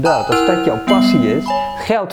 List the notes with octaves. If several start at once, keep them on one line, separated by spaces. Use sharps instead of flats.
G5 G#5 A#5 D#6 F#6
E4 A#4 F#5 E6 F6 F7
G3 B3 E5 C7 F#7
C#5 G#5 B5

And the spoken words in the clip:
dat. Als dat jouw passie is, geld